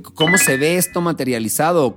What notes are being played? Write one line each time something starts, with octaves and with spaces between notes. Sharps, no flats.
F#7
B6
G#6
D#7
A6